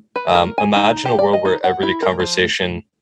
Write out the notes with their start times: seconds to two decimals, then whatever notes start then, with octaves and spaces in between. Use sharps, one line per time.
0.16 B4
0.35 A#4
0.58 G#5
0.76 D#4
1.05 G4
1.19 D5
1.33 D#5
1.45 D#4
1.64 F#5
1.83 E4
2.02 A#4
2.20 F3